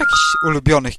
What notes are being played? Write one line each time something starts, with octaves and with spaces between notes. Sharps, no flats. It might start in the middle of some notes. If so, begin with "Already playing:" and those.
F6
D#6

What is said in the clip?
jakichś ulubionych